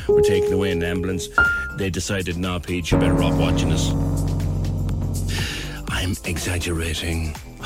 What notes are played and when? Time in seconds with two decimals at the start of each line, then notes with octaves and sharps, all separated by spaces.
0.09 G#4
1.38 F6
2.91 F#1 D#3 C4 C#4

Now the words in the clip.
were taken away in an ambulance, they decided, nah, Pete, you better off watching us. I'm exaggerating.